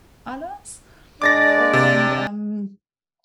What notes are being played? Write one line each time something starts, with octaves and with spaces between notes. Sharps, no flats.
G#3 D4 D5 D6 A6 A#6
C3